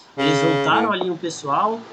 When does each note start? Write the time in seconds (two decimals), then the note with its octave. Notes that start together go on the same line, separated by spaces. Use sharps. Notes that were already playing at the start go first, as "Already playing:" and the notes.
0.18 C#3
0.72 A2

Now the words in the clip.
eles juntaram ali um pessoal,